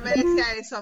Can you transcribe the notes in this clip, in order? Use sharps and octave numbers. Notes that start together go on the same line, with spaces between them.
D5
C4
F4